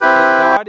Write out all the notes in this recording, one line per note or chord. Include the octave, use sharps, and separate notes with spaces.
C4 E4 G4 B4